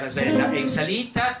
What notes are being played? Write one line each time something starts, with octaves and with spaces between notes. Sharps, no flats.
B3
D#4
C4